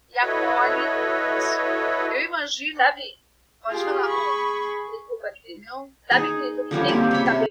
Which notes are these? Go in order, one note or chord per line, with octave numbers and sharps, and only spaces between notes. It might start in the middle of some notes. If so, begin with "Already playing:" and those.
E4 F#4 A4 B4 C#5 D#5
F4 G4 G#4
B5 C#6
D#4 G#4
D3 F3 G3 C#4
A#3 C4 G4
C#3 C#5 B5
C3